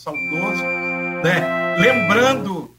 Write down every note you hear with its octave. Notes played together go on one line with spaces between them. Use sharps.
F3 C4 D7
E5
G#2 C#3 D7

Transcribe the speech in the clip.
saudoso. Né? Lembrando,